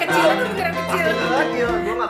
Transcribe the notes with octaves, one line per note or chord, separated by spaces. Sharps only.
E3 C5 E5
G3
F2
F2
F2 C5 E5
F2
A#3 C5 E5
E3
A#3
F2
F4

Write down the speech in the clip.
Kecilnya tuh beneran kecil. Pasti kecil. Gue gak